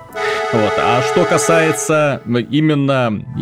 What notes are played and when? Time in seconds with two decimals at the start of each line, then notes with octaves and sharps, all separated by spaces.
0.15 G#4 A4 E5 F#5